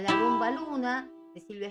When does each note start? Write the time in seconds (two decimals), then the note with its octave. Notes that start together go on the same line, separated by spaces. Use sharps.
0.08 E4 G4